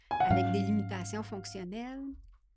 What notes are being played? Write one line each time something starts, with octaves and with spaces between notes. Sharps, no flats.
G#5
F#5
G#2 F#3 C#4 F5